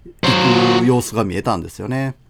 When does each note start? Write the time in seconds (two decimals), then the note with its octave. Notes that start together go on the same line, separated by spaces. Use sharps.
0.24 F#3 C5